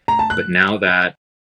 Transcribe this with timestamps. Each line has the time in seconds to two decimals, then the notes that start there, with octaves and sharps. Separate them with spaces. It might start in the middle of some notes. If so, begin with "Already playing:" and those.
0.08 A#5
0.19 A5
0.30 F#6